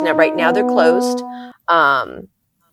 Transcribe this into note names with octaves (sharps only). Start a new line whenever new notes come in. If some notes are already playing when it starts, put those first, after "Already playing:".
Already playing: D#4
B3